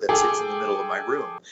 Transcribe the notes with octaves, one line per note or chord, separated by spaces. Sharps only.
G#4 A4 G5 D6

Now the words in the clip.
that sits in the middle of my room.